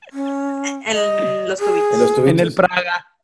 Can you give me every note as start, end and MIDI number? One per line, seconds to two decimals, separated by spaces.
0.13 0.77 61
0.94 1.48 75
1.60 2.30 68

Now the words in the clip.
en los tubitos. En los tubitos. En el Praga.